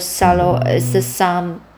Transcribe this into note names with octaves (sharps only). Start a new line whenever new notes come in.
F#2
E2
D3
B2